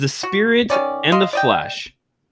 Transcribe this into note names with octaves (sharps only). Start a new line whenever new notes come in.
F#4
D#3 G#3 C#4 D5
D#5 F5 C6
D5 D#5 G5